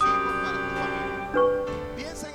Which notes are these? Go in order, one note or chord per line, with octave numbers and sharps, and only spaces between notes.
F#2 G4 D#6
D4 B4 C#6